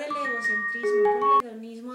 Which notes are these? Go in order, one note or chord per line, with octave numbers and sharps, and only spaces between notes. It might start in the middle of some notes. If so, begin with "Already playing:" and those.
D6
A#6
A#6
G#4
G#5
C#6